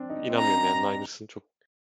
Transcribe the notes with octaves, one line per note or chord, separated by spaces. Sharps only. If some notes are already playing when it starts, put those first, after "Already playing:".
Already playing: C4 D4
D#4
C4
D4 A#5